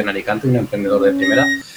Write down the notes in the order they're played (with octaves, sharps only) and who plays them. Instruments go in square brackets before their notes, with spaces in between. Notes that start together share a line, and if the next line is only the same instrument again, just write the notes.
[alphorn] C#4
[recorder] A#6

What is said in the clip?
en Alicante, un emprendedor de primera.